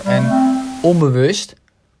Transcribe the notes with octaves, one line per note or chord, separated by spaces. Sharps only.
G3
A3
C4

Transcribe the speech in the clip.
En onbewust